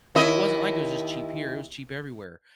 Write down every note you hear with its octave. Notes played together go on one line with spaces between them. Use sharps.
D#2 E4 D#5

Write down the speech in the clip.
Like it wasn't like it was just cheap here; it was cheap everywhere.